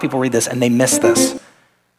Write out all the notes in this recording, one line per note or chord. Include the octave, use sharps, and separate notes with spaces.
D4
F4
C4